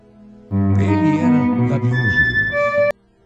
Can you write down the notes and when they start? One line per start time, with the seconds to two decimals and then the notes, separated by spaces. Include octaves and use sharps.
0.50 G2
0.87 D#4
1.20 B3
1.56 B2
1.94 A6
2.52 D5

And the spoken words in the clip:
Ele era labioso demais.